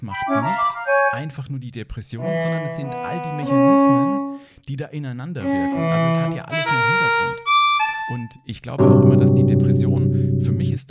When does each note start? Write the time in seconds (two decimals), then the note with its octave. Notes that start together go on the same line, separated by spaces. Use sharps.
0.10 G5 B5
0.27 C#4 E4 D6
0.42 E5 F5 A5 A#5
0.58 B5 D6
0.71 F5 A#5
0.86 C#5 G#5 G6
2.21 E3
2.84 B3
3.45 C#4
5.41 C#4
5.75 E3
6.52 E4
6.66 A#4
7.47 D6
7.79 A5
8.78 A1 G2 C3 F#3